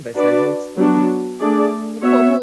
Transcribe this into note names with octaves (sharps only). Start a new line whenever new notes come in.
D4 F#4 B4 D5
F#3 B3 D4 F#4
A3 D4 G#4 D5
B3 F#4 C#5 E5